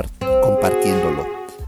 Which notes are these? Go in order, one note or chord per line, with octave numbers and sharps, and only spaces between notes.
C4
F#4 G#4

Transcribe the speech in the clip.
compartiéndolo.